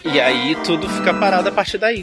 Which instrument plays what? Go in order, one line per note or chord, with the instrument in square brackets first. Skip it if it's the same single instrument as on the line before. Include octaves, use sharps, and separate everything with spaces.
[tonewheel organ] B3 D4 C5 [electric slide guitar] A#4 F#5 [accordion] F5 B5
[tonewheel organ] A3 D#4 G4 [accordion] C6
[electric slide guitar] B2 G3 A#3 [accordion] B4 E6